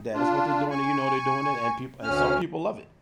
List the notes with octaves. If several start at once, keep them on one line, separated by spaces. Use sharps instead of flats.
D4 F4
G#5 C#6
D2 C#4 F6